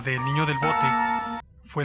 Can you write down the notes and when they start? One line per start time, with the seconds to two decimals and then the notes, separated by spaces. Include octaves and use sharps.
0.18 A#5 D6
0.62 A#3 A5 E6 F6 C#7